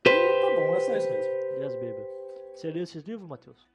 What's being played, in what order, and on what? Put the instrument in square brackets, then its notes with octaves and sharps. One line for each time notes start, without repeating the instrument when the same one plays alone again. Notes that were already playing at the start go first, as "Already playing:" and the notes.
[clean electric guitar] G4 B4 C5